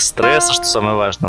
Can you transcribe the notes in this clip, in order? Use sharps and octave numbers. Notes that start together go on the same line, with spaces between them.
F4